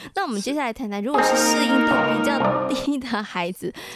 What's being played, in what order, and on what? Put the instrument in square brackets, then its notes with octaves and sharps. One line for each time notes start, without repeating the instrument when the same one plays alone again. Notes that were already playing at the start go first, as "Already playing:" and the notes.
[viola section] A#3 D#4 A#4 [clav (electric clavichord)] C4 G#4
[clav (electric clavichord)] C#2
C2 D5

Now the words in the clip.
那我们接下来谈谈，如果是适应度比较低的孩子，